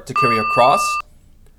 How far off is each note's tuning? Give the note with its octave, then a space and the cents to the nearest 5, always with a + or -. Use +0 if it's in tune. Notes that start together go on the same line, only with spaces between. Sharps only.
D6 +35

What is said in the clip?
to carry across,